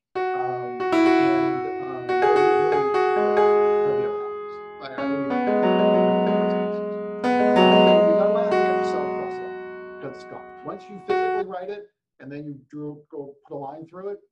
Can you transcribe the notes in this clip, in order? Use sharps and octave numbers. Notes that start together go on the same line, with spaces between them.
F#4
F#4
E4
F#4
F#4
G#4
F#4
G#4
F#4
G#3
G#4
C#4
B3
G#3
F#3
G#3
F#3
G#3
B3
G#3
F#3
G#3
G#3
F#4
F#4